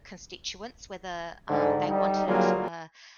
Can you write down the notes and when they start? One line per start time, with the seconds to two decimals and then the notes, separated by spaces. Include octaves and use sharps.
1.49 G#2 D3 G3
1.89 G3 D#4
2.27 D3 F#3 G3 A#3 F4 G#4